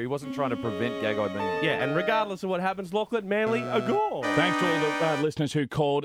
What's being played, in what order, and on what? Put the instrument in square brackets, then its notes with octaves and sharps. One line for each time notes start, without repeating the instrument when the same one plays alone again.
[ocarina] C4 [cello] C#4
[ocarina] G#4 [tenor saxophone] D#5
[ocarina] A4 [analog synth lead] A5
[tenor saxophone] D#3 [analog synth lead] D#5
[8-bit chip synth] B2 [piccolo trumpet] E5
[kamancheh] D4 [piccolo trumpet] D#4 [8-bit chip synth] B4 D5 G5 [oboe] D#5